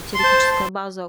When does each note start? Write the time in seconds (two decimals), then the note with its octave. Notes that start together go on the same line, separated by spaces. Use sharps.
0.14 C6
0.19 A5
0.24 C5